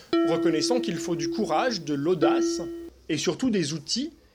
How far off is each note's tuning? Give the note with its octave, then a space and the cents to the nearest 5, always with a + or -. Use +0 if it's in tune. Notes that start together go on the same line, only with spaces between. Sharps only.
E4 +30
E4 +40